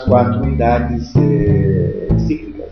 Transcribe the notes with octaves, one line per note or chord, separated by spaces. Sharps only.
G2 A#2
D2
C3 E3 C4 D4
F#2 B2 D3 F#3
A#1 A2 E3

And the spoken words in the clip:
quatro idades é, cíclicas,